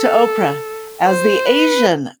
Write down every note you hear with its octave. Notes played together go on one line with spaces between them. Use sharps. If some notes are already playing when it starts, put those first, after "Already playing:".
Already playing: A4
C5
B4